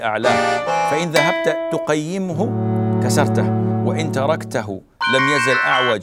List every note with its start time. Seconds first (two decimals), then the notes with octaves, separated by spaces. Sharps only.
0.24 A#2 F3 D4 D#4 G4 G#4 D5 F5
0.67 E3 C4 F#4 C5 G#5 A#5
1.16 E4
2.29 A2 F#3
5.01 A#5 C6 F#6 G6 D7 G7
5.18 C6 C#6 A#6 C7 C#7
5.36 G6 E7
5.50 E6 F#6 A6 B6
5.71 C#6 E6 C7 F#7 G7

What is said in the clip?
أعلاه. فإن ذهبت تقيمه كسرته وإن تركته لم يزل أعوج